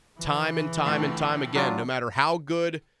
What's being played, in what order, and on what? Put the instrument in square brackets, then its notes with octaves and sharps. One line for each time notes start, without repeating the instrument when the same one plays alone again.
[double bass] C#3 E3
[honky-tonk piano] F2 A2 D3 [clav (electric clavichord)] A3
[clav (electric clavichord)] F#3 D4 F4